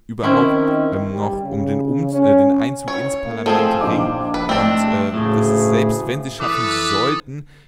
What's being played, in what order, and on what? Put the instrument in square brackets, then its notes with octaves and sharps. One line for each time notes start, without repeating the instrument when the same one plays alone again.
[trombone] D#3 [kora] C4 C#4 E4
[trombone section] G3
C#3
C#4
[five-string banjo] C#5
[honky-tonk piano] A#3
[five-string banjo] F3 C4 G#4 [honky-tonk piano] A3
[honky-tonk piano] A#1 D#4 D6
[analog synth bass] F1 [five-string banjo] B4
[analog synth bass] A3 [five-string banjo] C4 D4
[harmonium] D2 C#3 G#4 [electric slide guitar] A2
[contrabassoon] E3 [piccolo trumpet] A4 [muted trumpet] B4 [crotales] D6 D#6